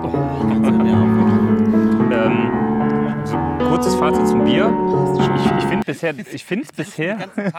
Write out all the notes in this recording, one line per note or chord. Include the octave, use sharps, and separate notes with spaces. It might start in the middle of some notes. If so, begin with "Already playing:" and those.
Already playing: E2
C#3
A2
F#3
A1
G#2
A3
E4
B2
C#2
D2
D3
D3
E2
B3
F#3
D2
D4
F#3
C#3
C#2
C#2